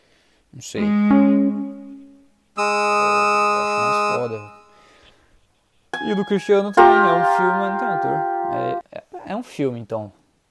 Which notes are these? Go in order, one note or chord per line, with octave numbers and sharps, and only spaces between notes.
G#3
C#4
G#3 D#6 E6
G#5
F4 G4 A#5